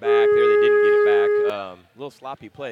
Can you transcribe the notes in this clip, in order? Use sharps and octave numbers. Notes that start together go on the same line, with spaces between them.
G#4